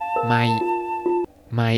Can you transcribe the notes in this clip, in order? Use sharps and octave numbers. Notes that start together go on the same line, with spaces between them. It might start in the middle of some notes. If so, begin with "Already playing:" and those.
Already playing: F5 A5
A#4
F4
F4